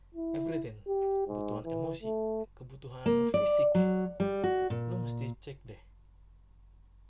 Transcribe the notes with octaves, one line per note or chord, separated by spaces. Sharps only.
E4
G4
G#2
E3
A3
A#3
D5
F#3
G3
F#4
A#2